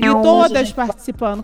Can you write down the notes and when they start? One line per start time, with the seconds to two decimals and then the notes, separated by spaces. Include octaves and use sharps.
0.02 A3